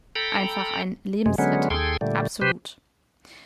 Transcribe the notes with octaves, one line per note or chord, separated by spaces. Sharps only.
A4 G5 A#5 B5
F#2 C3 G#3
D3 F#3 G#3 B3 C#4
D#2 G#4 A4 G5 C6 G#6
A#2 D3 G3 A3
C3 G4 B4 C5